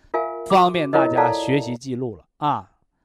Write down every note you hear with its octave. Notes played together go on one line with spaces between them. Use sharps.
F4 A#4 E5 F5 G#5
F#4 D6
E4 F4 A#4 C#5 D#5
A4 D5 F5 A5 A#5